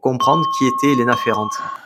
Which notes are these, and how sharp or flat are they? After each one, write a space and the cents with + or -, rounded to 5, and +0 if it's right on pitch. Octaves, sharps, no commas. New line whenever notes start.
C#6 -40
C#6 +5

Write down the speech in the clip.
comprendre qui était Elena Ferrante.